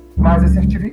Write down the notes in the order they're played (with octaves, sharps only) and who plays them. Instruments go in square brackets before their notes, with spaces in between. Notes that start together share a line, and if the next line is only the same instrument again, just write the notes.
[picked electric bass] D1 C#2 F#3 G#3